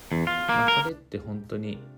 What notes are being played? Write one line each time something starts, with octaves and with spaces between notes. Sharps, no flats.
E2
F4
A#3
A#4